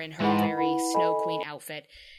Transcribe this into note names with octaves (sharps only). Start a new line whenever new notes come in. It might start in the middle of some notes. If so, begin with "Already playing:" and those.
G#2 E4 B4 F#5 B5
E4 B4 F#5 B5
A4 D#5 G#5 B5